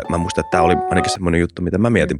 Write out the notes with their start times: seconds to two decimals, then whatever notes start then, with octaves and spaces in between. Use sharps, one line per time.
0.04 A5
0.53 F#4
0.98 D#5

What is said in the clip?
Mä muistan, että tämä oli ainakin semmoinen juttu, mitä mä mietin mm.